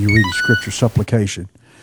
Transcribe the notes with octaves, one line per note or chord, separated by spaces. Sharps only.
C#7
A#6
B5
F#6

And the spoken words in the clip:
You read in Scripture, supplication.